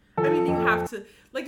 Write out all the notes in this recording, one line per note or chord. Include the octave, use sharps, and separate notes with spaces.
F3 A4
F2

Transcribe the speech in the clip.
I mean, you have to like.